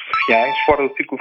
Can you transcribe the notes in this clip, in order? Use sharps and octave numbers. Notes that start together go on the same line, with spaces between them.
E6
C#6
A5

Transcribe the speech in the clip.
sociais fora do círculo